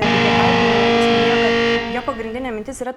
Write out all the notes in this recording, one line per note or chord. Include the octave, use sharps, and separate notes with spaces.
A#3 G#4